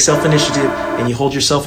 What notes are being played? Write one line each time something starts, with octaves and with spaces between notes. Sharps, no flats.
G#3 D4 E4 F4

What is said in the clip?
self initiative, and you hold yourself